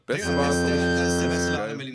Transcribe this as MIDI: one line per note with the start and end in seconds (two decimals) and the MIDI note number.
0.22 1.55 41
0.22 1.55 91